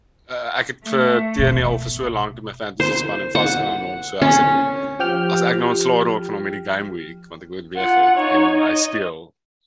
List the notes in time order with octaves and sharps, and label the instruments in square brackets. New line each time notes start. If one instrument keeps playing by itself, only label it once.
[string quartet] A3
[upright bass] B2
[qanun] C5
F#5
C#4
[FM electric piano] F3 G4 G5 F6
[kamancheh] F4 F#5
D#4 C#5
D#5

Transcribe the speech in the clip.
Uh, ek het vir Tierney al vir so lank in my fantasy span en vasgehou aan hom. So as ek as ek nou ontslaa raak van hom in die game week want ek oorweeg het en hy speel